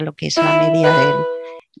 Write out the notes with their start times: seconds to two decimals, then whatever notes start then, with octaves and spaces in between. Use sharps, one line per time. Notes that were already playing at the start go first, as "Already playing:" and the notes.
0.37 E4
0.84 B4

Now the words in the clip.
lo que es la media del,